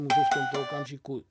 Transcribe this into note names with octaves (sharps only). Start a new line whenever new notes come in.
G5
F#5
D5